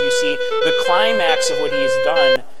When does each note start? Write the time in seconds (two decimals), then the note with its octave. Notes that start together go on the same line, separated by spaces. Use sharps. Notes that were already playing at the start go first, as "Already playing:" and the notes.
Already playing: B4
0.39 B4
0.51 A4
0.61 B4
0.84 C5
1.28 B4
1.36 C5
1.45 B4
1.71 C5
2.16 C5